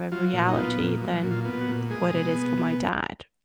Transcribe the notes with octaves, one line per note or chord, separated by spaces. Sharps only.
F#3 F4
A#2
D#4
B3 F4
A#2
F#3
A#2
F4
B3
F#4
A#2
G#3 G#4
B2
B3
B2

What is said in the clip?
a reality than what it is for my dad